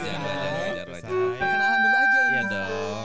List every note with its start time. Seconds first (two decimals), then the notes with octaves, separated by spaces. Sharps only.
0.24 D5
1.09 F#4
1.41 G5
2.42 G3
2.68 A4